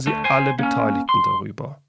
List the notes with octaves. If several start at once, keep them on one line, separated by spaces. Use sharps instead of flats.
D2 A3
C5 G#5
A#3 C#4
C6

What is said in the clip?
Sie alle Beteiligten darüber,